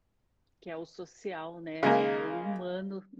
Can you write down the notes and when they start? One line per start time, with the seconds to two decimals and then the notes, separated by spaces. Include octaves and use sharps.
1.83 C#3 G#3 A#3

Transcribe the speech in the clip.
que é o social, né? É o humano